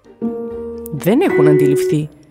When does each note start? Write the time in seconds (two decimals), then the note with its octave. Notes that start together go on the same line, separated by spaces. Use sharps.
0.22 A#3
1.30 F#4 B6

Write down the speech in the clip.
δεν έχουν αντιληφθεί